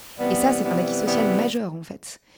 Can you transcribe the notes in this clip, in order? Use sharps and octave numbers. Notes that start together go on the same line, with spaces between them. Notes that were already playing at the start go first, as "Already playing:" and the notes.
C3 E3 G3 B3
C3 E3 G3 B3
C3 E3 G3 B3